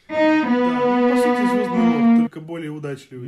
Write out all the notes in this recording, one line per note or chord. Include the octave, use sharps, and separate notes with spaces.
D#4
B3
A#3